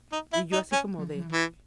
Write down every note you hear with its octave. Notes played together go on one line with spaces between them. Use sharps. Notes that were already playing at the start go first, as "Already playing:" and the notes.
D#4
E4
D#4
C#4
E3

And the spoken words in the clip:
y yo así como de,